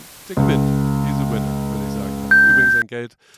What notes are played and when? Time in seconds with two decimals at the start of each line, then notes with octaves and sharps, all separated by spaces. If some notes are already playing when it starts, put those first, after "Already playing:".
0.37 C#2
2.31 G6